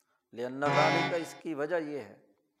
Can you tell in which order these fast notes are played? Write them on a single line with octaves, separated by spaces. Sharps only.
C#3 E3 F#3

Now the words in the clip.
دالی کا اس کی وجہ یہ ہے